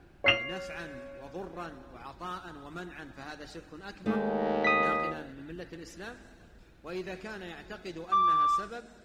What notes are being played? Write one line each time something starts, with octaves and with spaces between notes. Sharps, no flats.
C#5 C7 F7
D#2 G#3 A3 D#4
D#6 B6
D6